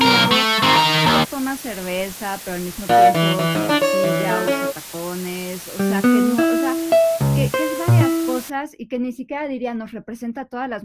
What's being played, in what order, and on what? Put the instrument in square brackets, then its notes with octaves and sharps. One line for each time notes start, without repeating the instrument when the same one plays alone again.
[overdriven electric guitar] B1 A#4
A3
D#3 C4
D#3 A#5
D#2
[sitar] A#2
E3
E3
G#2
D4
C#5
E3
A3
C#4
[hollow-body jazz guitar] G3
B3
E4
E5
C#2
C5
A#2
E4